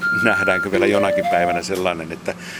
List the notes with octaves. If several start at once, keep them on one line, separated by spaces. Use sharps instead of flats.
F6
F4
D5
F5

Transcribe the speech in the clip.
nähdäänkö vielä jonakin päivänä sellainen, että,